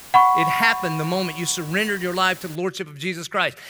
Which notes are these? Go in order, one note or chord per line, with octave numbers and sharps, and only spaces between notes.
F#5 B5 C#6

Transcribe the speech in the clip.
It happened the moment you surrendered your life to the Lordship of Jesus Christ.